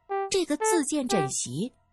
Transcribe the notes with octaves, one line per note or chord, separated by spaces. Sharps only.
G4
A4
G4